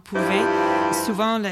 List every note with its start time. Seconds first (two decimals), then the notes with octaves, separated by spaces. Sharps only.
0.15 G2 F3 E4 G4 C5